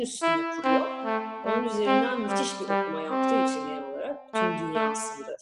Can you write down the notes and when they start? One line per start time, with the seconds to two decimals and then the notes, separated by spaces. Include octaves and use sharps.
0.22 E4
0.64 C4
1.05 A3
1.46 A3
1.86 C4
2.28 G3
2.69 G3
3.11 C4
4.34 A3
4.75 A3